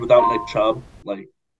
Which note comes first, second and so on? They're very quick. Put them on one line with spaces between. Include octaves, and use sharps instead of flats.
F5 A#5 C6